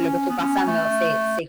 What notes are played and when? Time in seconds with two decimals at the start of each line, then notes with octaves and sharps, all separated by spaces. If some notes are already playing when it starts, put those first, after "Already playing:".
Already playing: C#4
0.29 B3
0.39 C#4
0.67 A3